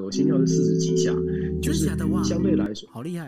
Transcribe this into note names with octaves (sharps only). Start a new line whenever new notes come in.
G3 C4 F#4
E3
B3 F#4 A4
E3
B3 F#4 A4
D#2
D#3 G3
D#2
D#3 G3
B2
G3 B3 D#4 G4
B2
G3 B3 D#4 G4